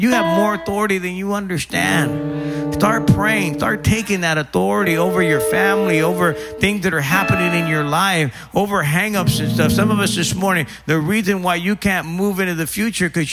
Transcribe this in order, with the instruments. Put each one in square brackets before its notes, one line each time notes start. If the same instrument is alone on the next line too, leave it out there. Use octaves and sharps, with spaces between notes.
[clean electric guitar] E4
[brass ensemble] D3 D#3 D4
[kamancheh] D#4 A4
[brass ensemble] A3 D4 [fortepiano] C#4 [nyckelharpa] E5 G#5 [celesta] A6 D#7 E7
[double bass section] A#2 D#3 F3 G#3 A#3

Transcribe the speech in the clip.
You have more authority than you understand. Start praying. Start taking that authority over your family, over things that are happening in your life, over hangups and stuff. Some of us this morning, the reason why you can't move into the future because